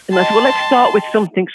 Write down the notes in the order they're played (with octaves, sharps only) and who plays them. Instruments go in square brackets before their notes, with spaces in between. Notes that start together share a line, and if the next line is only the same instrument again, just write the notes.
[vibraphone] D#5 G5 [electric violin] A5 C6